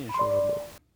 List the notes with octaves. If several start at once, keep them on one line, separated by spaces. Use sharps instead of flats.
B5
C6
D5